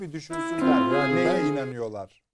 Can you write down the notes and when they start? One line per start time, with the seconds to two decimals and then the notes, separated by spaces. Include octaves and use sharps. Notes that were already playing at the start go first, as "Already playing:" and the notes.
0.31 E4
0.61 C4 F4
0.92 G#4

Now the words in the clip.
bir düşünsünler. Tabii, yani Neye ben- inanıyorlar?